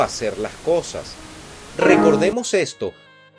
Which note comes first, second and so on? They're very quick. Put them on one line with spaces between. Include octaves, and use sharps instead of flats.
A#4 D#4 F4 G#4 G#3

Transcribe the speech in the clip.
hacer las cosas. Recordemos esto,